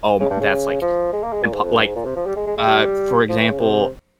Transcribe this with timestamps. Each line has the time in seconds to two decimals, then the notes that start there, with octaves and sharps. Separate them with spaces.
0.20 C#3
0.30 G2
0.41 C#3
0.81 F3
1.13 G#3
1.23 A#3
1.33 G#3
1.43 A#2
1.54 G#2
1.64 F2
1.74 G2
1.85 G#2
1.95 A#2
2.05 C3
2.16 F3
2.26 G3
2.36 G#3
2.47 G#3
2.57 G#3
2.67 G3
3.29 F3
3.40 E3
3.50 C#3
3.60 C3